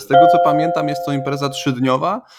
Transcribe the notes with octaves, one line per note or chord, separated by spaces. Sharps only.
C5 F5 F6 G7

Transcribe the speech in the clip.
Z tego co pamiętam, jest to impreza trzydniowa,